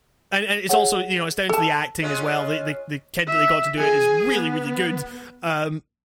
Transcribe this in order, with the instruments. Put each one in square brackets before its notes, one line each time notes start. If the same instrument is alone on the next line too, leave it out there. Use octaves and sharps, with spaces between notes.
[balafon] G#4 C#5 F#5
[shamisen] A4 A5
[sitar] G#3 C#4 F4
[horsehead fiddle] E5
G#4 G#5
B3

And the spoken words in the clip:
and, and it's also you know it's down to the acting as well. The, the the kid that they got to do it is really really good. Um,